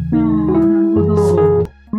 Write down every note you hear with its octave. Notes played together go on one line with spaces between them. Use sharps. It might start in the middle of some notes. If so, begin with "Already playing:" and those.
Already playing: D#2 C#3 E3
D#4
F#4
E4
F#2 E3 G#4
G#4
G#4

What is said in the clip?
ああ、なるほど。そう。